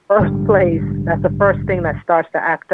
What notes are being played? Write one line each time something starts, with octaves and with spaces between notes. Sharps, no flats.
A#1 G#2 D3 G3